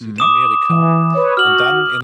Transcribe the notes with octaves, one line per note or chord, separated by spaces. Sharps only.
D6 D#6 E7
E3
B4 C#5
F#4 F6 F#7